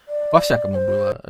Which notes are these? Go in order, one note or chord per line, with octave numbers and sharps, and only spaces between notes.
D5
D5
C5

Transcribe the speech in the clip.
По-всякому было.